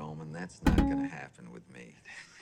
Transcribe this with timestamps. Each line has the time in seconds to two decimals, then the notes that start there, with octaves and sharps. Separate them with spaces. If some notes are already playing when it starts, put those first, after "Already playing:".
0.66 C4
0.72 B3
0.78 C#4